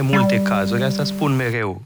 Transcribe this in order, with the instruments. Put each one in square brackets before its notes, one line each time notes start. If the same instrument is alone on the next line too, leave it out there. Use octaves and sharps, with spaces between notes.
[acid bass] G3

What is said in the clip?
multe cazuri, asta spun mereu